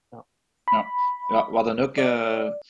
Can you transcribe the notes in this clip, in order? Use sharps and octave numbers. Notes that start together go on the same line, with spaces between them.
B5
D5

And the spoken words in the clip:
Ja. Ja. Ja, we hadden ook uh,